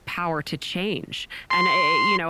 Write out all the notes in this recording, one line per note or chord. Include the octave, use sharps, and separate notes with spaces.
C6